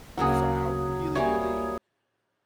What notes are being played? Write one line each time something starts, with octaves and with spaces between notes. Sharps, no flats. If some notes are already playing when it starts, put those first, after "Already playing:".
D2 C#3 F#3 A#3 F#4 G#4
G3 A#3 G4 C#5 E5 G#5